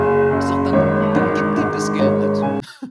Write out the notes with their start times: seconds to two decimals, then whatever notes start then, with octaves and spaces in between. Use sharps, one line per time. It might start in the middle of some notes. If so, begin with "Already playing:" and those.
Already playing: F#1 F#2 C#3 G#4
0.31 F#1 F#2 C#3
0.73 G#1 G#2 D#3 C#5
1.15 G#1 G#2 D#3
1.57 G#1 G#2 D#3
1.99 G#1 G#2 D#3 C#5
2.42 C#3 G#5